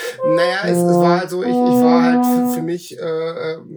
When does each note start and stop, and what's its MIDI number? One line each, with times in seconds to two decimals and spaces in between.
0.19 0.50 72
0.63 1.14 53
1.45 2.63 59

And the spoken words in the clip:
Naja, es, es war halt so, ich, ich war halt für, für mich, äh, äh,